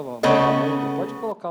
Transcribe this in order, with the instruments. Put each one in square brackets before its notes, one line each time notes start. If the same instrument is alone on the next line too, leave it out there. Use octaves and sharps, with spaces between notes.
[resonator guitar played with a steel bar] C#3 A3 B3 A4 D#5